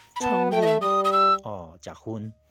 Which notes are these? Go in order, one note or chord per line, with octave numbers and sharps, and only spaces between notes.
B5
B3 A5
A3 G5
D#5
E5
G3 D#6
D#6
E6